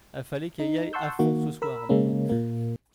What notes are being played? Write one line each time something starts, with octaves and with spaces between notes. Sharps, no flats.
D#4
F#5 A5 C6 C#6 E6 G6
D#3 A#3 F#4
A#4 B5 E6
C#3 G#3 A#3 C#4
A#2 A#3